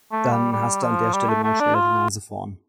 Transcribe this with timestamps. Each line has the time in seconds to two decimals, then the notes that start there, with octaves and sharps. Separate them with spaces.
0.12 A3
0.33 G3
0.52 G3
0.83 F3
1.13 G3
1.29 A3
1.44 A3
1.60 D4
1.75 F4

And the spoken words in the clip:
dann hast du an der Stelle mal schneller die Nase vorn.